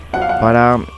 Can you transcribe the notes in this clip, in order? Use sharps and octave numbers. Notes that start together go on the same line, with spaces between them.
F2 C3 F#3 F#5
F5
F#5